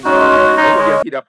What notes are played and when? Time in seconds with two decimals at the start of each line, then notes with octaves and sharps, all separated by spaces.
0.05 G#3 C#4 D#4 F#4
0.32 G#3 C#4
0.57 D#4 C#5
0.79 G#3